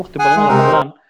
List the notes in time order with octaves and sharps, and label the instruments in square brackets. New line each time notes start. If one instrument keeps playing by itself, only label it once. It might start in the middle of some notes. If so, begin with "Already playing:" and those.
[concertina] G#4 F#5 G#5
[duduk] G#3 [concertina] G#4
[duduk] C3 [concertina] C4 D#4 A#4
[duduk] C5